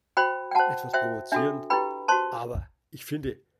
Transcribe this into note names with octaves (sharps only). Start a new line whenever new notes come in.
F#4 C5 G5 B5
G5
F#4 C5 F#5 A5
F#4 C5 E5 G5
D4 F#4 A4 E5 G5
E4 G4 B4 G5 B5
F#4 C5 A5 C6